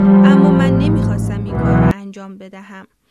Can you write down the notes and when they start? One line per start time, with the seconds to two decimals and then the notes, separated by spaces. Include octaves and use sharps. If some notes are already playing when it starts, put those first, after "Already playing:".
Already playing: F3 G3
0.45 A1 G#2
1.47 C#2 B2 E3 F#3